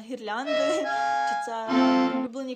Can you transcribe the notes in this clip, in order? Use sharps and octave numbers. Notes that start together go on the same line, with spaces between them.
D#5 E5
F5 G#5
C4 F4 A4